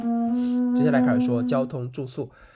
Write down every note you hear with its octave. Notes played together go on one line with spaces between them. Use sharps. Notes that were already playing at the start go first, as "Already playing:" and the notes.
Already playing: A#3
B3